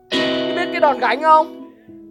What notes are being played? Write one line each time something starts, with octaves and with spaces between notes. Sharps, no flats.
C4 E4 F#4 B4 D#5